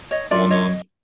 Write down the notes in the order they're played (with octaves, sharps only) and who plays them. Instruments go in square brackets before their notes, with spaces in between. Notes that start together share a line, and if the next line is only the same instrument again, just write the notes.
[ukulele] C#5 D#5
D4 F4 A4 D5 E5
C#5 D#5